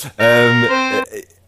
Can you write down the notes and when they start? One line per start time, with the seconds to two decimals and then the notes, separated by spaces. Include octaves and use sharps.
0.20 A#4
0.69 C4 C5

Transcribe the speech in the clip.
Ähm, äh,